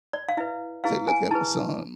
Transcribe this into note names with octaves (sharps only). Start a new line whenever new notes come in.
D5
F5
E4 B4 E5
E4 G#4 B4 F5
G#5
E4 G#4 B4 A5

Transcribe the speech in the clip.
Say, look at my son,